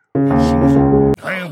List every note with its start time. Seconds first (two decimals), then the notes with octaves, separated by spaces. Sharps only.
0.15 C#3
0.30 D#2
0.45 C#3
0.61 C#3
0.76 C#2
0.92 G#3